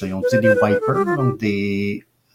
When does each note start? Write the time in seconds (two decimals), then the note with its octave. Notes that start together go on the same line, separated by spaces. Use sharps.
0.22 B4
0.31 C5
0.43 C5
0.55 B4
0.68 B4
0.81 A4
0.93 G4
1.05 F4
1.18 G4